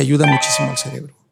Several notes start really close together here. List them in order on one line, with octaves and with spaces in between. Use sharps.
G5 A5 B5 C#5 D#5